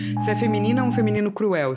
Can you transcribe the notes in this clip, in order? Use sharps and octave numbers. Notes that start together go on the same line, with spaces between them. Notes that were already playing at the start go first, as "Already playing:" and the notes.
Already playing: A#2 G#3 D4
G#5
A#2 G#3 D4 G#5
A#2 G#3 D4 G5